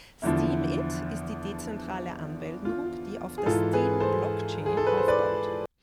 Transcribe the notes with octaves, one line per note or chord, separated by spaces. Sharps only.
E2 D3 F3 E4
F4
G#4
G#2 E3 F4 A4
G#4 B4
A4 C5
G#4
A4
B4
C5
B4 D5